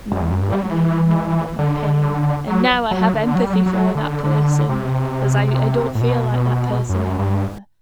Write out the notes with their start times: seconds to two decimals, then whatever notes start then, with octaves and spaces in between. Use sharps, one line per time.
0.12 F#2
0.21 E2
0.31 F#2
0.41 G2
0.52 G3
0.62 F#3
0.70 E3
1.59 D3
2.47 F#3
2.91 F#3
3.14 D3
3.35 F#3
3.44 G3
3.53 F#3
3.66 F#3
3.95 D3
4.24 D3
4.69 C3
5.95 A2
6.01 B2
6.89 F#2
7.19 G2